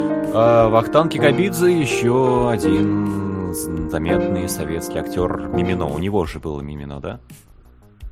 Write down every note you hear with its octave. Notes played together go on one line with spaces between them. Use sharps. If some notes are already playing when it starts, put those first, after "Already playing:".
Already playing: G#2 D#3 D4
D#4
F4
A#2 F3
G4
G#4
G#2 D#3 A#4
G2 F3 C5
A#2 F3